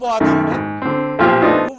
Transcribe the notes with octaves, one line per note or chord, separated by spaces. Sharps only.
B1 F#2 D#3 A3
G#2
D3 C4
B1 A#2 F3 F4 G4 F6
F3 A3 B3 D4 D#4 F4